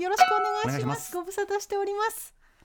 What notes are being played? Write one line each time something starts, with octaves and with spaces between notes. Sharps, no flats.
F#5 E6 F#6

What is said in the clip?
よろしくお願いします。ご無沙汰しております。